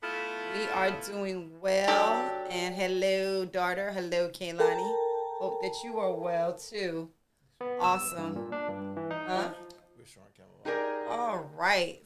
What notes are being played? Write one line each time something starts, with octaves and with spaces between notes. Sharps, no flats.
A3 B3 E4 F4 A4
F#3 D4 G4 A4
A4 A#4 G5 A5 A#5
B3
E6
G2
A#2
D4
G2
E3
D#4
F3
D#4 G4 G#4 A#4 D5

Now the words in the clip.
We are doing well. And hello, daughter. Hello, Kaylani. Hope that you are well too. Awesome. Huh? We're showing camera All right.